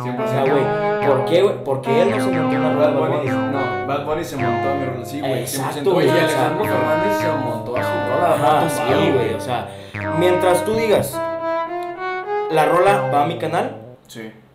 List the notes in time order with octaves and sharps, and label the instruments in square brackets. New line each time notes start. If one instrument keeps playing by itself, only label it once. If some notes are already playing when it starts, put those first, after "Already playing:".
Already playing: [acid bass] B2
[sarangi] A3
[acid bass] D#3 [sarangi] G#3
[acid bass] B2
[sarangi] A#3
[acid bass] A2
[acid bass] A#2 [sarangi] C4
[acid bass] A#2
B2
A#2
[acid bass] A2 [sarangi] C4
[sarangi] F#4
[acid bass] G2
G#2
[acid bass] G#2 [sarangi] F4
[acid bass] G2
G#2
[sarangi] D#4
[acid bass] G#2 [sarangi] D#4
[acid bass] A2
[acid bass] G#2 [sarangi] D4
[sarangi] D4
[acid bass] G2
G#2
[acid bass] G2 [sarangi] D#4
[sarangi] E4
E4
F4
F#4
G#4
C5
[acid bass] C#3
C3
B2
A#2
A2
B2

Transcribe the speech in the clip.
100%. O sea, güey, ¿por qué, güey? Porque él no se montó una rola Bad Bad Bunny, Bunny. no, Bad Bunny se montó a mi rola, sí, güey, Exacto, 100%. Güey, y o sea, Alejandro Fernández se montó a su rola. Ajá, no tumbado, sí, güey, o sea, mientras tú digas, la rola va a mi canal, Sí.